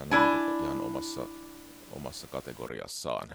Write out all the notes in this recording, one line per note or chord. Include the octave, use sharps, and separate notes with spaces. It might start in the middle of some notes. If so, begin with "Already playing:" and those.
D4 E4 G#5